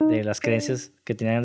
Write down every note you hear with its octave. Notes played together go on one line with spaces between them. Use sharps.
D#4
D4